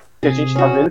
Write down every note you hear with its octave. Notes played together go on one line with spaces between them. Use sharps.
C3 G#4
C#4 F#4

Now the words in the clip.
que a gente está vendo